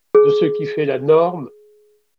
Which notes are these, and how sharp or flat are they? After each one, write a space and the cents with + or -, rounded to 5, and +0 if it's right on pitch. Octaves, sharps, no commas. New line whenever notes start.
G#4 +20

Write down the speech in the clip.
de ce qui fait la norme,